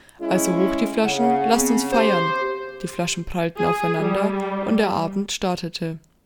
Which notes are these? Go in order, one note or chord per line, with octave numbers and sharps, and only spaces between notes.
G#3 C#4 E4
C#3 F#5
B3 C4
G4 C5
G#4
G3